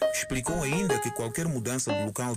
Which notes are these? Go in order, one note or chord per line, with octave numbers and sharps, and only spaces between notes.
D#5
G#3
A#4
G#4
D4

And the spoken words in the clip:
explicou ainda que qualquer mudança do local